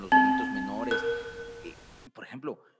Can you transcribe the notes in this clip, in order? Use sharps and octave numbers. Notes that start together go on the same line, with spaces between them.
C4
A#4